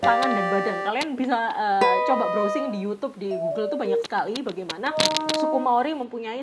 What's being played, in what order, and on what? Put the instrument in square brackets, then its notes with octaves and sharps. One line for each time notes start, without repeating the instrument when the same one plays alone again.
[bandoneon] G4 D5 [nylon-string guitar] F5
[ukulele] B4 [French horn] D#5
[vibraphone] E5
D5
A#4
[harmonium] D#4